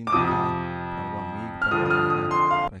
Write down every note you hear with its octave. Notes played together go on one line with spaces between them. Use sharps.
D6
F2 C3 F3 D#6
F6
F2 D3 F3 D#6
D#6
F6
D#6
C6
F5